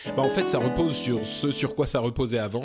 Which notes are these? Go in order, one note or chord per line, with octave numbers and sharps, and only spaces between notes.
F#2 E3 G#3 D4
G#4
F#4
F#2 E3 G#3 B3 D4
D3 A3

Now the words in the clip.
Bah en fait, ça repose sur ce sur quoi ça reposait avant.